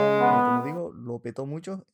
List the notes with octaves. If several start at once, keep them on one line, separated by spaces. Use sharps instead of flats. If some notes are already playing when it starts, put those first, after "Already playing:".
Already playing: C#3 G#3
B3